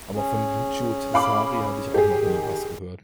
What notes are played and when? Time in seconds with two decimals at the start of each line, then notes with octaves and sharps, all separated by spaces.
0.13 C#4 G#4
1.14 F5 B5 D6
1.94 G4 G#4
2.14 D#3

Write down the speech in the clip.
aber von Duccio Tessari hatte ich auch noch nie was gehört,